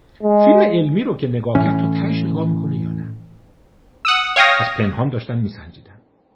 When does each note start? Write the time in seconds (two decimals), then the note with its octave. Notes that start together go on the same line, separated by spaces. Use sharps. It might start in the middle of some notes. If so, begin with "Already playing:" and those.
0.23 G#3
1.55 A2 E3 C#4
4.05 F#5 D#6 E6
4.36 C#5 F5 G5 D#6 A#6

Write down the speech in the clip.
فیلم علمی رو که نگاه کرد تو تهش نگاه می‌کنه یا نه؟ پس پنهان داشتن میسنجیدن.